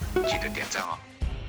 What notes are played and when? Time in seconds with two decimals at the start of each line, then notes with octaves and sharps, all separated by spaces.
0.16 F#4
0.24 E5
0.31 G#5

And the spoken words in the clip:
记得点赞哦。